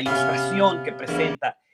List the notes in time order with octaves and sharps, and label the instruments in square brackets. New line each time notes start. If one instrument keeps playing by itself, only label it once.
[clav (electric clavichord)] C3 C#4 [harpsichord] B3 [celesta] G4 F6 [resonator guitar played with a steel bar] F5
[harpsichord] E2 [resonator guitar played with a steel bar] G3 A#3 [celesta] D4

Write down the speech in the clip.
ilustración que presenta